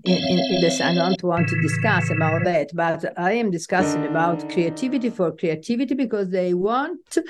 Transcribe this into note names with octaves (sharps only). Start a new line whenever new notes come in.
C4 C#5 E5 F5
A2 C#3 E3
D3 D#3 D4 D#4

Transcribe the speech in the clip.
Yes. In, in in this, I don't want to discuss about that, but I am discussing about creativity for creativity because they want